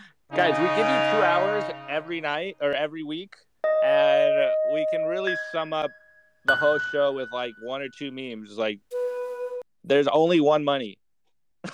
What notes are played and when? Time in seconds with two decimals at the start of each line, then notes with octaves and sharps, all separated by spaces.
0.31 C#3 D#4
3.64 D#5
5.27 G#6
6.48 F#6
8.92 B4